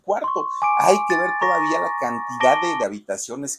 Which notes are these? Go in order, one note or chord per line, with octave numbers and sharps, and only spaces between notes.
C6 C#6
G#5 D6 D7
A6
A#5 C#6 A#6
A5 D6 A#6 D7 G7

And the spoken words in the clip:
cuarto. Hay que ver todavía la cantidad de, habitaciones